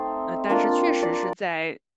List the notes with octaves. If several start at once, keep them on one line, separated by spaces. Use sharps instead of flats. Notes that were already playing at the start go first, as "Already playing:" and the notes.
Already playing: A3 C4 D#4 C5
A#3 D4 F4
D5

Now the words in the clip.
呃，但是确实是在